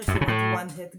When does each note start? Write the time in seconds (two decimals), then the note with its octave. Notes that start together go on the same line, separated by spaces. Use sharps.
0.08 F#2
0.14 G2
0.21 C#3
0.28 A2